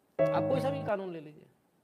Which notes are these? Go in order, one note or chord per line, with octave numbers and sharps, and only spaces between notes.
D#3 C#5 E5
G#2
D#3